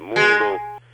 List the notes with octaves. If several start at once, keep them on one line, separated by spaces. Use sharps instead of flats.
G#3